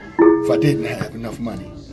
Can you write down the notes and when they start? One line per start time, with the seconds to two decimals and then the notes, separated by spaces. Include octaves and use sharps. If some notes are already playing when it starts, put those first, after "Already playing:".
0.19 E4 G#4